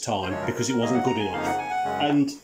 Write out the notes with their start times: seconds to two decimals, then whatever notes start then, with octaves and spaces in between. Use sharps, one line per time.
0.23 C5
0.30 F#2 C#3 F3 G#3 C#5
0.42 A#4
0.56 A#4
0.69 A#4
0.81 C#3 F#3 A#3 D#5
0.94 F#5
1.07 A#5
1.20 G#5
1.32 F2 C#3 F3 A#3 D#4 F5
1.46 F#5
1.58 G#5
1.70 F#5
1.84 F#2 C#3 G#3 C#4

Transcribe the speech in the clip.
time because it wasn't good enough. And